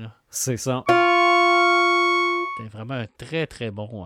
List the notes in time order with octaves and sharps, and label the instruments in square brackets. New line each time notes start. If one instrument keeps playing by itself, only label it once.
[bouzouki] F4 [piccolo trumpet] C#6